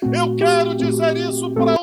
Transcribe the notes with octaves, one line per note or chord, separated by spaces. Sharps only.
A#2 A3 C4 F#4
G4
A#2 A3 C4
A#2 A3 C4 A4